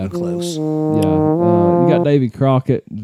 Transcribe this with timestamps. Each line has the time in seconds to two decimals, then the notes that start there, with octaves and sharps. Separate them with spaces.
0.12 F3
0.54 D#3
1.37 F3